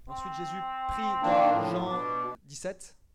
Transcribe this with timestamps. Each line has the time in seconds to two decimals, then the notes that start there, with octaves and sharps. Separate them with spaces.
0.09 C4
1.22 D#3 A#3 D4
1.50 A2 F3
1.86 B2 D4